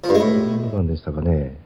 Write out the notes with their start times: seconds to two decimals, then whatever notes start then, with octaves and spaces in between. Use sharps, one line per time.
0.04 F3
0.09 G2
0.15 G#3
0.20 A2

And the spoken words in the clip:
カドミウム弾でしたかね。